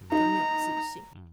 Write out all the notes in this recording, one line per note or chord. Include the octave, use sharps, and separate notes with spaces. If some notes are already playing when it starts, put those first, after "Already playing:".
D#4 A#5